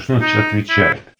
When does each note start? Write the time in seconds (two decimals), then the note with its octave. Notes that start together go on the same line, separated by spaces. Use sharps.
0.22 D#4
0.69 E4